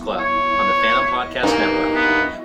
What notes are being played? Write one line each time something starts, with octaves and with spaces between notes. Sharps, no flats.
C#5
G2 A#3 D#4
B3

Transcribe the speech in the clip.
Club on the Phantom Podcast Network.